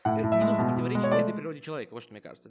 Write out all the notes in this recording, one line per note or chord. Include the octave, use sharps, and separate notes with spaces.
A2 F#5
A2
E5
G#3
B2
B2
G#3
C#5
A3 D5